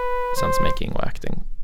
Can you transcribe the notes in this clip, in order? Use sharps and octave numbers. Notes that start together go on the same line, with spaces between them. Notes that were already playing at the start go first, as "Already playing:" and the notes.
Already playing: B4
C5